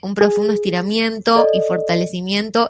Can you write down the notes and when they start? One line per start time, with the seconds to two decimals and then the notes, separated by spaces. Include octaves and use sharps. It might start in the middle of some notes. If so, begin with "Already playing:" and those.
0.21 G#4
1.35 A4 D5 D#5